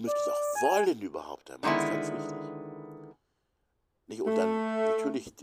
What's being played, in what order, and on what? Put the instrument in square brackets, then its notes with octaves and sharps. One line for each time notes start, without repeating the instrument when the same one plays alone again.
[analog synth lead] D5
G#5
[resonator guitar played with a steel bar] D3 D#3 G#3 B3 E4
[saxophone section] A3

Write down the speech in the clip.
müsst es auch wollen überhaupt einmal, ist ganz wichtig. Nicht? Und dann natürlich